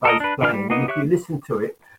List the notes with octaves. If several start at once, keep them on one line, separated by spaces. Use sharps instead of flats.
A4 A#4 D#5
D4 B4
D3 E3 D4 B5 F6
G3
A#3 B3 D#4
G4 C#5 E5 C#6 F#6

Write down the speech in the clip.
bass playing. And if you listen to it